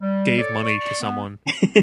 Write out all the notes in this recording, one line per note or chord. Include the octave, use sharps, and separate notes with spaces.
G3
A4 C#5 D5
D5 C#6
B3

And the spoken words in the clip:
gave money to someone,